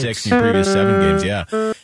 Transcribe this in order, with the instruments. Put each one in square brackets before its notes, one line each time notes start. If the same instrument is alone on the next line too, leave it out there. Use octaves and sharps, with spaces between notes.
[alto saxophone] B3
A#3
G3
G3
A3